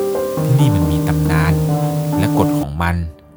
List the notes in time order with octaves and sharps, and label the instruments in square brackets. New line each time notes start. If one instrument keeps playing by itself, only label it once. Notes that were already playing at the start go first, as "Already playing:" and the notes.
Already playing: [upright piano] G3 G4 C5
C5
D#3
D4
D#3
D#3
D#3
D#3
D3
D3
D4
D3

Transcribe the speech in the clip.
ที่นี่มันมีตำนานและกฎของมัน